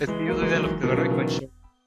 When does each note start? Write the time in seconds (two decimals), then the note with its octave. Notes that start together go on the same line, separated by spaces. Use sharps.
0.07 E3 G#3
0.28 F#3 A#3
0.42 E3 G#3
0.55 D#3 F#3
0.83 B2 D#3
0.91 F#3
0.96 C#3 E3
1.10 D#3 F#3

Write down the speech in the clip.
Es que yo soy de los que duerme con short.